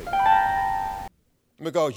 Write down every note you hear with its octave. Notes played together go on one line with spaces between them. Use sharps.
F5
G5
B5
A5
A#5